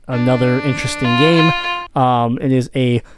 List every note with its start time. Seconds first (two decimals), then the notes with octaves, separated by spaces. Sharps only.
0.12 D4
1.04 F4
1.35 F4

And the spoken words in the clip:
Another interesting game. Um, it is a